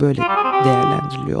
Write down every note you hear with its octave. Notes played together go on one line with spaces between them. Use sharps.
F4
G3
G#4
C4
G4